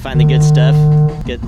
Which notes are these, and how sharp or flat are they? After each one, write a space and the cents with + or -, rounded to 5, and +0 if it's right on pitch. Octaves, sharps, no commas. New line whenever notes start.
D3 +45